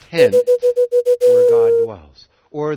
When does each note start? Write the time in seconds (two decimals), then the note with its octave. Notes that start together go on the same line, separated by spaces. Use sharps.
0.18 B4
0.32 B4
0.47 B4
0.63 B4
0.76 B4
0.92 B4
1.06 B4
1.21 B4
1.49 A#4